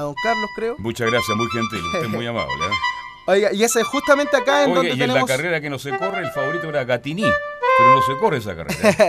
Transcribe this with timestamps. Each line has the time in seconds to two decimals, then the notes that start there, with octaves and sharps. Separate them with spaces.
0.17 B5
1.06 D6
1.17 C6
1.28 D6
1.39 D6
1.50 E6
1.61 D6
1.72 E6
1.83 D6
2.38 C6
2.49 B5
2.60 D6
2.71 C6
2.83 B5
3.71 E6
3.82 D6
3.93 C6
4.03 B5
4.15 B5
4.26 D5
4.37 B4
4.48 G4
5.90 G4
6.02 E5
6.13 F5
6.23 E5
6.35 D5
7.22 D5
7.62 B4
7.67 C5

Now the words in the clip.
Don Carlos, creo. Muchas gracias, muy gentil, usted es muy amable. ¿eh? Oiga, y ese es justamente acá en donde y en la carrera que no se corre, el favorito era Gatini, pero no se corre esa carrera.